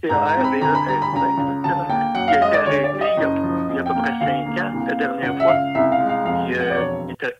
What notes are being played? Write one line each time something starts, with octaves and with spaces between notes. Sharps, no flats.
G#2 A#5
A#5
C4
B5
D2 A#5
B5
G3 A#5
B5
C#2 A#5
C#2
D2 A5
A#3 G5
F#2 F#5
F5
G#3 D#5
D5
D2 C#5
D5
G3
D#5
F#1
F3
F2
G5
A#3
F#5
D2 F5
A#3
C2
B3
C#2 F#5
E5
C#2 F5
C2 E5
F5
G#3
F5
F2 F5
F2
F#5
D5
E1 C#5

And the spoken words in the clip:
C-A-R-V-E-R-Y. Il a été arrêté il y a, il y a à peu près cinq ans, la dernière fois. Il, euh, il, était,